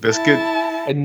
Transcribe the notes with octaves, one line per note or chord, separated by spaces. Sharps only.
E4 A5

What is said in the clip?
Bizkit. And